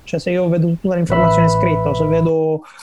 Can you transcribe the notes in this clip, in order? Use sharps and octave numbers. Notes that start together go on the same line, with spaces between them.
A1 B4 E5 B5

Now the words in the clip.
Cioè se io vedo tutta l'informazione scritta o se vedo